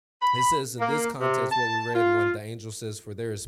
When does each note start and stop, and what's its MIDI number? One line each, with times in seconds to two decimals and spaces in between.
0.22 0.57 83
0.80 1.08 58
1.20 1.46 48
1.52 1.90 81
1.93 2.31 65